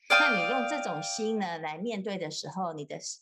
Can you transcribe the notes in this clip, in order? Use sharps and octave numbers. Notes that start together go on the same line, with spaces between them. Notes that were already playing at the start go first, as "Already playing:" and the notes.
D5 F5 G5 D#6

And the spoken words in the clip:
那你用这种心呢来面对的时候，你的